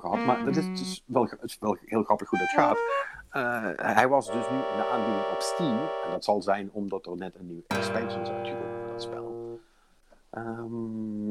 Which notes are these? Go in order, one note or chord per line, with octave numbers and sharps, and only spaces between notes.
A#3
F#3
G5
D4
A#4
C#5
G4 A#4 C#5 D5 E5
G2 A#2 G5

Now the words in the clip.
gehad. Maar dat is dus wel, wel heel grappig hoe dat gaat. Eh, hij was dus nu in de aanbieding op Steam. En dat zal zijn omdat er net een nieuwe expansion is uitgekomen voor dat spel. Ehm,